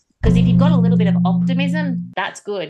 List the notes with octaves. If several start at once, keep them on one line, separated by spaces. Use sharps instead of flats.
B2 F3